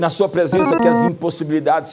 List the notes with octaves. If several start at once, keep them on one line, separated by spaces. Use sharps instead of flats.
F#3
D#4
C#4
E4
A#3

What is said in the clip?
na Sua presença que as impossibilidades